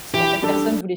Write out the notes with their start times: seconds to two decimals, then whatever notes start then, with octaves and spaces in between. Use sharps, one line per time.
0.14 E3 G4
0.42 G3 D4 A4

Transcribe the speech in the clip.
parce qu'en fait personne voulait